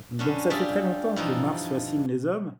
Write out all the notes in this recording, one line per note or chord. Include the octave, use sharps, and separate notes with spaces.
F#2 C#4 D4
G3 F4 G4 G#4 D5 E5
G2 E3 F3 D#4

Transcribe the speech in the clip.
Donc ça fait très longtemps que Mars fascine les hommes.